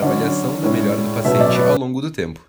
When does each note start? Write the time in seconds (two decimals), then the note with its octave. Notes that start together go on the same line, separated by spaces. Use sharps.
0.02 D3 F#3 C#4 D5
0.63 A2 G#3 C#4
1.25 B2 F#3 A3 C#4 E5
1.41 D5
1.55 B4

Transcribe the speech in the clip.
avaliação da melhora do paciente ao longo do tempo.